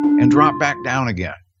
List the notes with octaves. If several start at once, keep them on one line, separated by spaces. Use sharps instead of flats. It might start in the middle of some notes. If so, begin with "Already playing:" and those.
Already playing: D4
F4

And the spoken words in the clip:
and drop back down again.